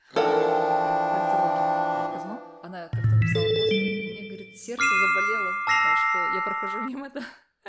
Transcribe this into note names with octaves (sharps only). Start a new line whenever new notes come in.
E3 F3 D4 A4 A#4 F#5 G5
A#2
A2
E3
A4
A4
G3
D6 F6 C7 D#7 E7
A5 E6 A#6 C7 F7